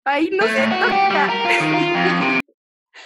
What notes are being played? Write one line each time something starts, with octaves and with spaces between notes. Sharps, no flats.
A3
A2
F#4
G4
G3
A#4
F4
D#3
F4
F2
C3